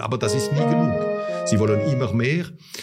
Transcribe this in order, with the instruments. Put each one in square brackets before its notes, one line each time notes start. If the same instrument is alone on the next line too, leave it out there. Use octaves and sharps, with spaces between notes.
[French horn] G#3 [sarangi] A#4
[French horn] A#3 [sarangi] D#5
[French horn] G#3
F3
[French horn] D#3 [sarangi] C#5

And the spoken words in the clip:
Aber das ist nie genug. Sie wollen immer mehr.